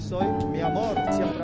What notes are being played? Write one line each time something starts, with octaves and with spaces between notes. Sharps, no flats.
F#2 D3 A3 G5
F#5
F#5
D3 G3 E5